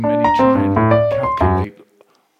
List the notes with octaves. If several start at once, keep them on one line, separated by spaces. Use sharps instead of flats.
D4
A#5
C4
G2
A2
D5
C#5
C6
F#2